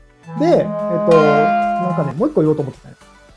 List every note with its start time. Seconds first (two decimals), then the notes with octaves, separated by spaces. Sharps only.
0.24 E3
0.59 G#3
1.11 F4
1.76 E3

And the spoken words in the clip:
で、えっと、なんかね、もう一個言おうと思ってた。